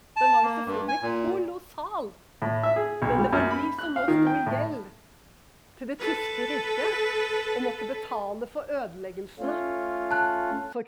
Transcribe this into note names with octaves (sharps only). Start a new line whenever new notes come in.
A5
A#3
G2
G#5
A#2
A2
E5
G#4
B1
G3
F#2
B5
F#6
F5
D#3
G5
A2
A4 B4
A3 C#4 F4
A5 F#6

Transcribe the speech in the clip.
Den var jo selvfølgelig kolossal. Men det var de som nå sto i gjeld til det tyske riket og måtte betale for ødeleggelsene for